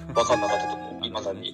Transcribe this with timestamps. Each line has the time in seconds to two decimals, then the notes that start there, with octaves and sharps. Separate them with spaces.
0.15 D6
0.30 D#4 G#5
0.49 C5 D5 F#5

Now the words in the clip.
わかんなかったと思う。あ 未だに。